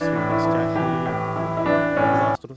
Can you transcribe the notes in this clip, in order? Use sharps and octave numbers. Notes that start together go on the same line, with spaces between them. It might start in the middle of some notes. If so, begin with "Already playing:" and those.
Already playing: E3 D4
A2
E4
E3
E3 G4
A2 G4
E3 E4
E4
E3 D4
A2 C#4